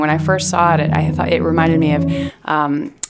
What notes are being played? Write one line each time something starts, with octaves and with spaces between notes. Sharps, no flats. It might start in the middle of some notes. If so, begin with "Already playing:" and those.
Already playing: D#3
F#2
F#2
D#3
F2 A#3
B3
F2
B3
E3 B3
C#4
C#3
C#4
F2 C#4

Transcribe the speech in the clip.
When I first saw it, I thought it reminded me of. Um,